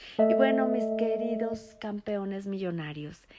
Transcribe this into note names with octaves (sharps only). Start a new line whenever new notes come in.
A3 A4 D#5 E5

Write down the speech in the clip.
Y bueno, mis queridos campeones millonarios,